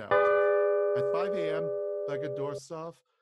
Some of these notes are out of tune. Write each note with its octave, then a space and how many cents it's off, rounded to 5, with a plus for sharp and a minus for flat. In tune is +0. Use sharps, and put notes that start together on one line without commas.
G#4 -25 B4 +30 D5 +5